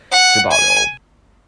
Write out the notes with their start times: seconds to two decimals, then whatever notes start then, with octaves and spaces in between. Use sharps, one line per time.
0.12 F#5
0.51 G#5